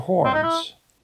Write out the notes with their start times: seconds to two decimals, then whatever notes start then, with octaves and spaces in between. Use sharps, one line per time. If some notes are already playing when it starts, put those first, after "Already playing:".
0.25 C4
0.34 D#4
0.43 E4